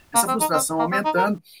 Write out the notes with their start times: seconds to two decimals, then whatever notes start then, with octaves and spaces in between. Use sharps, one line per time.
0.15 A#3
0.28 C4
0.41 D#4
0.53 C4
0.79 A#3
0.92 C4
1.05 D#4
1.18 A#4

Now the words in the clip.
Essa frustração aumentando,